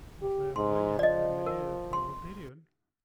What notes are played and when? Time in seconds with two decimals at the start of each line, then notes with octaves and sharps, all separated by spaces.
0.22 G4
0.56 G#2 C6
0.99 F3 D5 D#5
1.46 A#4
1.93 C6